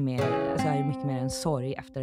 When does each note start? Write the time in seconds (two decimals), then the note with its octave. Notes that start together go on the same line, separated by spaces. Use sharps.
0.18 C#3 E3
0.59 C4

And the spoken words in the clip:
mer, alltså är ju mycket mer en sorg efter